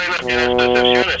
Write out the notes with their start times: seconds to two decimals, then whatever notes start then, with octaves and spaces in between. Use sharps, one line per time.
0.23 B2